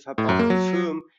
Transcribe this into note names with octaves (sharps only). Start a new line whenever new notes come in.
A2
F#2
A#3
F#3